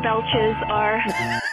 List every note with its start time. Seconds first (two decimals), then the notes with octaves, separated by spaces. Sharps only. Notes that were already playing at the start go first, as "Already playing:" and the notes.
Already playing: E2 C#3 A5
0.32 C#2
0.75 C#2
1.18 A#2